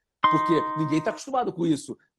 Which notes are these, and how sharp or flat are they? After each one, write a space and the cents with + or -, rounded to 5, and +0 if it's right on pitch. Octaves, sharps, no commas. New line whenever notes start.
D#4 +0 C6 +0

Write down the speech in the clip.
porque ninguém está acostumado com isso.